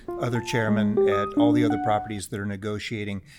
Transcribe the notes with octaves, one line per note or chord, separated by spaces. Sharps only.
F4
A5
G#3
G4
D#6
D4
F#5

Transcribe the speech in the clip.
other chairmen at all the other properties that are negotiating